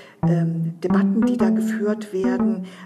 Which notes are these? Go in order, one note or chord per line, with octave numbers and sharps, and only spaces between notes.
E3
G3
B3
A3
B3
A3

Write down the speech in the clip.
ähm, Debatten, die da geführt werden.